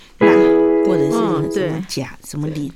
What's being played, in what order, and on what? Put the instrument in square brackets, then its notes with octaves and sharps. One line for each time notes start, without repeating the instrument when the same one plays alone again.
[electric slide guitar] E4 G#4 B4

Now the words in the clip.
钠，或者是什么钾、什么磷。